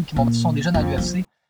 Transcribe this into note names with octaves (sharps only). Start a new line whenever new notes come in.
A#2
F2
F3